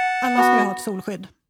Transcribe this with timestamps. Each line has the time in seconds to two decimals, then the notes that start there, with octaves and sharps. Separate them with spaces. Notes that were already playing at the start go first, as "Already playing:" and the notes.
Already playing: F#5 A5
0.35 B3 F#4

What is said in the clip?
Alla ska ju ha ett solskydd.